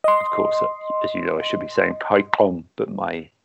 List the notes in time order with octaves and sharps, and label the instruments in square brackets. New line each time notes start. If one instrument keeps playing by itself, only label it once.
[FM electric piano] D#5 C6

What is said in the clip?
of course, as you know, I should be saying Haicom, but my